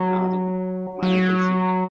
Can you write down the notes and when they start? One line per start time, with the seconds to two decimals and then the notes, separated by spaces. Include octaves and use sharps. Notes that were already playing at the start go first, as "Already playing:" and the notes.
Already playing: F#3
1.03 F#3